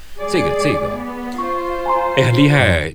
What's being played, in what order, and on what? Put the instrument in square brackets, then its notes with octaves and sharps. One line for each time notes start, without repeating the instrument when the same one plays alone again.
[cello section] G#3 G#4 D5
B3
[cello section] F4 C5 [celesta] C#6
[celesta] G#5 A#5 C6